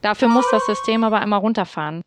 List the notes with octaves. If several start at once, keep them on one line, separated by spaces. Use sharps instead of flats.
A#4
D6
B4
C5
C#6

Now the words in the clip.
Dafür muss das System aber einmal runterfahren.